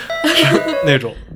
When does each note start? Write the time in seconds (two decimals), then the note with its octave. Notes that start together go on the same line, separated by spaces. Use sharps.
0.10 E5
0.26 D#5
0.57 B4
0.73 C#5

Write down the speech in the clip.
是那种